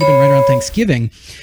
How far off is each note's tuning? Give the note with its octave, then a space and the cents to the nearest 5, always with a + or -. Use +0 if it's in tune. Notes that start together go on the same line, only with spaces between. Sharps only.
C#5 -10 B5 +0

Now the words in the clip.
have been right around Thanksgiving.